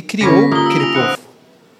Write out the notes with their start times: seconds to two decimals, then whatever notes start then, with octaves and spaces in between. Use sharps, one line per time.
0.21 D3 G3 C#4 G#5 A#6 B6 C#7
0.52 A#3 F4 D#6 G7
0.66 E6 D7
0.80 D#4 G#5 A#6 F7
0.94 F3 B3 C5 E5 F#5 F#6 C#7